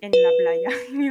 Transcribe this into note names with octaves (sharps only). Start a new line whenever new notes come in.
B4